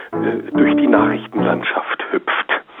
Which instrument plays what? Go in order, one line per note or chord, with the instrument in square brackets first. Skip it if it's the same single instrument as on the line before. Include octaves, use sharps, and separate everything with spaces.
[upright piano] A2 E3 A3
[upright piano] A2 F#3 A3 [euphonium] D4
[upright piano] B2 A3 E4
B2 F#3 B3 D4